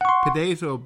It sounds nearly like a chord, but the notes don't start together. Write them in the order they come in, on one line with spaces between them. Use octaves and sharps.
F#5 C#6 C6